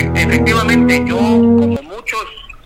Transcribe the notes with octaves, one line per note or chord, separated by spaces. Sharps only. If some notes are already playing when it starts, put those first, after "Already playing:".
Already playing: E2 B2
A#3
B3
G2 A#3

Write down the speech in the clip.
efectivamente yo, como muchos